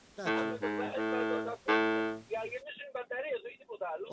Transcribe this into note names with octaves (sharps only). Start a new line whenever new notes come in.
A2
G#2
A2
A2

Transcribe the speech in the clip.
Εντάξει. Αν με το βάλεις, θα το, το ακούσουμε. Για να γεμίσουν οι μπαταρίες, όχι τίποτα άλλο.